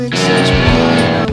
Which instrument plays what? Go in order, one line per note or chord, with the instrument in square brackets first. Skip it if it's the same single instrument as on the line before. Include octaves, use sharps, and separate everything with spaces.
[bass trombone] F#2 [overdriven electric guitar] E3
[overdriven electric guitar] D#3
C3
C3
[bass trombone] E2 [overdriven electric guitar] B2
[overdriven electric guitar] A2
G2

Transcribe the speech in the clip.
in such pain. I